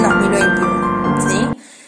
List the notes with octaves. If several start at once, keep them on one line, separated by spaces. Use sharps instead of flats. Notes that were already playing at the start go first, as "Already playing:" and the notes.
Already playing: G1 G2 F3 A#3 D6
F6
G6
D6
C6
G1 G2 D3 A#3 C6
G6